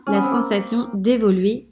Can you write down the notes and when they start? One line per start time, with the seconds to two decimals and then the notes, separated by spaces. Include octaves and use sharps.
0.07 C#4
0.15 B3
0.23 C4
0.31 A#3